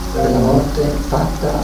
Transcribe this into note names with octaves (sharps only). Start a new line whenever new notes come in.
C3 A#4 C#5 F5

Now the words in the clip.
della morte fatta